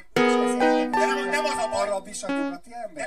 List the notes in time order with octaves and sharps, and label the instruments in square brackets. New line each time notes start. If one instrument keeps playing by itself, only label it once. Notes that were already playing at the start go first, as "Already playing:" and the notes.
[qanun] B3 [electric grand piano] G#4 A#4
[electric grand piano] D#4 B4 G5
G4 A5
C#4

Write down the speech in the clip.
És ezért ideges De nem- nem az a baj. arab is a nyugati ember?